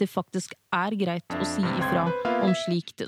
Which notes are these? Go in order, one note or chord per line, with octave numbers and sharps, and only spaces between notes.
F2 D4 E5
G2 C3
G1 C#2 C4 G5 C6 G#6
B4 C5
A#3 B3 F4 B4 E5 F5
E5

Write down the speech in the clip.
det faktisk er greit å si ifra om slikt,